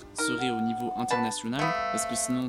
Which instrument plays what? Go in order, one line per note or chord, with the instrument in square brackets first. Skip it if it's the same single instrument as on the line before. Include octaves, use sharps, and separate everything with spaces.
[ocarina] D#4 [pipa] A#4
[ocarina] F#5
[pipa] B4 A5
[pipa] A3 B3 [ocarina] F5